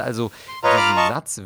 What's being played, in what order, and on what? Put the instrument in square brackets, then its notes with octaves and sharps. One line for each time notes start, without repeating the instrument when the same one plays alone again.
[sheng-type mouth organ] C6
[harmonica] F4 A#5 [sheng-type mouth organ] B4 C#5 D#5
[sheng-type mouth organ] B5 D6 F6
D#5 A5 C#6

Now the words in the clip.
also diesen Satz